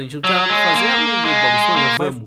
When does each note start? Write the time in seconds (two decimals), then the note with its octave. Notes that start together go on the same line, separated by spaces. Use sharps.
0.24 F#3
0.49 G#3
0.75 A#3
1.25 G#3
1.76 A#3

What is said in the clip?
A gente não tinha nada pra fazer. Ah, vamos ver Bob Esponja? Mas, Vamos.